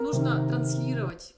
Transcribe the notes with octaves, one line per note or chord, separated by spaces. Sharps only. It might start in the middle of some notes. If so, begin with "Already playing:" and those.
Already playing: A#4
C3 D#3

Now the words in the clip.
нужно транслировать